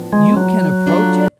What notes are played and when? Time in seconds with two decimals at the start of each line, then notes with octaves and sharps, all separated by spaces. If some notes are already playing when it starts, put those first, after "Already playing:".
Already playing: A2 F3 B3 D4
0.13 G#3
0.37 F#3
0.86 F3 A3 D4 F4 A4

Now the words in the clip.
you can approach it.